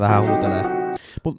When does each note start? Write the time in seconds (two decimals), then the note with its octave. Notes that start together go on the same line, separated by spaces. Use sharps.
0.09 C3 F#3 A3 C4 F#4
0.27 D#4 G4
0.41 G4
0.46 F#4
0.64 F#4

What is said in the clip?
vähän huutelee. Mut